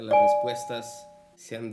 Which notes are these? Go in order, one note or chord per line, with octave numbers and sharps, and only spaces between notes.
D5 G#5